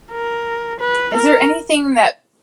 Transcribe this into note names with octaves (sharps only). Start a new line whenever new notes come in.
A#4
B4
A#4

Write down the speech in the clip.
Is there anything that